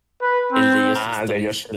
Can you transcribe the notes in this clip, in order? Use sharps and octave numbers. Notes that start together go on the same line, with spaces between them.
B4
C4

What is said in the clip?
El de Yoshi. Ah, el de Yoshi.